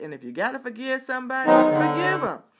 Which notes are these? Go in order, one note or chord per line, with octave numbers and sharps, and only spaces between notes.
D#3 F#3 G#3 B3 C4 D#4
D3